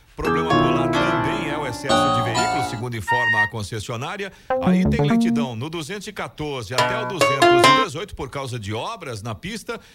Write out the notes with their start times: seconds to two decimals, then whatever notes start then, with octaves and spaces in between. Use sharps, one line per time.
0.25 E2 G#4 D6 E6 G6
0.50 B1 D#3 E4 F4 C#5
0.93 C#4 D4 C5
1.89 A#1 C#5 F#5 G5 D#6
2.35 F5 F#5 A5 B5
3.09 A#5
4.50 C4
4.67 F#3
4.85 D2
4.99 D3
5.10 A#3
6.78 B2
7.21 C#5
7.42 F4
7.64 C4